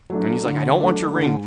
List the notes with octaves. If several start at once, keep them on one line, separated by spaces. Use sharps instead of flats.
F#3 A3 D4
D3
F#3 A3 D4
D3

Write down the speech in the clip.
and he's like, I don't want your ring.